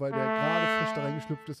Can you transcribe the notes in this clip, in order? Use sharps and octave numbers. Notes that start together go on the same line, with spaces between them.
A3